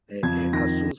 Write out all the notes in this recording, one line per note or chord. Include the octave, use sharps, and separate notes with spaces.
F2 G#6
D#3 A#6